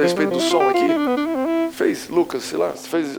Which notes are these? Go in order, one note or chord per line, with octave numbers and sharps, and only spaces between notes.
F3
G3
F3
E4
F4
G4
F4
E4
D4
B3
D4
E4
C4
E4